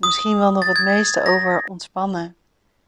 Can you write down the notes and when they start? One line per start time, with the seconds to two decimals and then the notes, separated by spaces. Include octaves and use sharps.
0.03 D#6
0.62 A6
0.76 G#6
1.26 A#6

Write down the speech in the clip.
misschien wel nog het meeste over ontspannen.